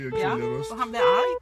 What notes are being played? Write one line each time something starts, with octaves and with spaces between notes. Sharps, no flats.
A4
A4
B4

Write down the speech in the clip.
är en Ja, kvinnlig röst. och han blir arg